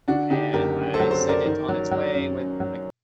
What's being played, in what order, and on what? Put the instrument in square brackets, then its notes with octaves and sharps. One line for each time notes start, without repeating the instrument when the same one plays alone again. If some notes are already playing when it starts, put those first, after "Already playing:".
[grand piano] D3 D4 F#4
D3 D#4 G4
F#1 G4 A#4
F#2
A4 C5
F#3
A4 C5
F#2
A#4 D5
D#3
F#3
F#3
F#2
F#2
F#3